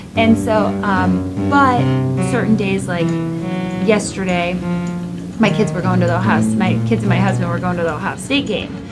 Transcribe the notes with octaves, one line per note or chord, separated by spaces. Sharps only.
G2
G2
F#2
G2
C3
F#3
E3
F#3
F3
D#3
A#2
A2
A#2
B2